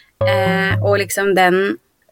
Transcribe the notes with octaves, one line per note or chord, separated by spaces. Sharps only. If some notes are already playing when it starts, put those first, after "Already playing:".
G#2 C#5
F3
G#2